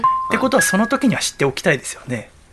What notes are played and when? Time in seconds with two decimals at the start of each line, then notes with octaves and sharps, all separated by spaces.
0.04 C6
0.59 G#6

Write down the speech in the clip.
ってことはその時には知っておきたいですよね